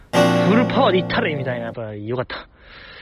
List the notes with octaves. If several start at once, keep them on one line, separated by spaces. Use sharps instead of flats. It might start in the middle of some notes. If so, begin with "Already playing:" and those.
A#2 F3 C4 D4 F#4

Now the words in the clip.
フルパワーでいったれみたいな、やっぱりよかった。